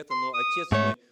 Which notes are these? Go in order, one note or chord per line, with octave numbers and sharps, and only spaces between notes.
C6
D#6
G#2 A3 C#5